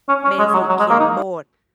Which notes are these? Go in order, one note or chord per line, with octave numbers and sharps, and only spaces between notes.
C#4
C#4
G#3
F#3
F#3
G#3
A#3
D#4